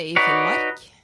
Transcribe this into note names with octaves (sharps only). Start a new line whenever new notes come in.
D#4 F#4 B4 C#5 D5